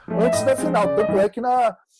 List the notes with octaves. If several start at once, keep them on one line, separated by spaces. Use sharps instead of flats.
F3 A3 C#4
E5
A2 D#5
F3 G#3 C4
C#3 D5
D#5
E3 G3